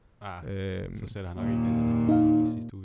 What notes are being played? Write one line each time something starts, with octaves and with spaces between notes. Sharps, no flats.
D#2 A#2
D#4 F5